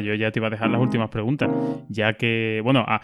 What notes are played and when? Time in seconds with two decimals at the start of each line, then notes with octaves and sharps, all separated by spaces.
0.63 C3 D#3 G#3 D#4
1.41 C3 D#3 A#3 C#4